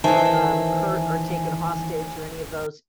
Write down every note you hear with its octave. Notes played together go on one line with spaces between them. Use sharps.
D#3 E3 C5 E5 G#5 A5